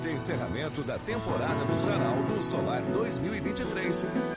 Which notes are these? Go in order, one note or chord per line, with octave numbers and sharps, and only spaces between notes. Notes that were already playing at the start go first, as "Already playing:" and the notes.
Already playing: B2 E3
A2
F#2 B2
A2
F#2 B2
A2 C#3
B2 E3
C#3 F#3
B2 E3
C#3 F#3
B2 E3
A3
C#3 F#3
F#3 B3
F#3 B3
E3 A3
F#3 B3
E3 A3
B3